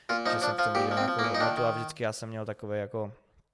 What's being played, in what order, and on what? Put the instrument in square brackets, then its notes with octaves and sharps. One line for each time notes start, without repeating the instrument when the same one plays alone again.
[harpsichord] A#2 F4
F3 D#4
F3 D4
F3 F4
A#2 G4
F3
C4
F3
A#3
A#2
D#4
D#3 D4
D#3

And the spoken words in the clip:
že jsem v tom viděl nějakou hodnotu a vždycky já jsem měl takové jako